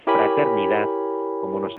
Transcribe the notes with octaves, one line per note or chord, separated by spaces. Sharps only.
E4 G4 A#4 C#5 G#5 B5